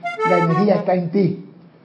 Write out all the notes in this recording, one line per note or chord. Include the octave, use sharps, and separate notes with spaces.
F5
A4
F#4
G#3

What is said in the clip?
la energía está en ti.